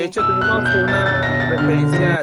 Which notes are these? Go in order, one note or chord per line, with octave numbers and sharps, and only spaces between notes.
B2 E6
F#6
B2
G6
B2 A6
A6
B2 A#6
A6
D3 F6
F3 A#6